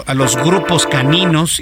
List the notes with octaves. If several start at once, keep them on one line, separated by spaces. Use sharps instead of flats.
D4 E4 F4 A4 B4 D5